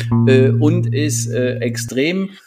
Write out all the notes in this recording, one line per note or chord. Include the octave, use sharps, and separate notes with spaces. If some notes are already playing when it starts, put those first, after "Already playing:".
Already playing: A#2
A#2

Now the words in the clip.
äh, und ist äh, extrem